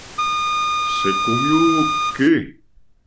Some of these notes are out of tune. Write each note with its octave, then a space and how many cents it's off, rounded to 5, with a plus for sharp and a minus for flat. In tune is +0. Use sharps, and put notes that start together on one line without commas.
D#6 -30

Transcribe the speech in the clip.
¿Se comió qué?